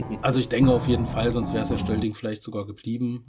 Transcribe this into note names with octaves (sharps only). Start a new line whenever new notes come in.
A2
E2 B2 D3 E3
B1 F2 G#2 B3
F1 C2
F3 C#4
F2 F#3 G#3